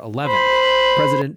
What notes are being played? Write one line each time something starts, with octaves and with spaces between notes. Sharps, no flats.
C5 B5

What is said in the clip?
11th. President